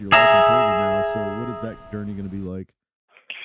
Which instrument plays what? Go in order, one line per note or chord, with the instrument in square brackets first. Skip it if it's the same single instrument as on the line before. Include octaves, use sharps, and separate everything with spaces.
[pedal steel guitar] G#4 E5 A#5